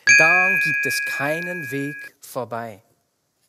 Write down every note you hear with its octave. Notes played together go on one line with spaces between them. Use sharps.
G#6 D7 D#7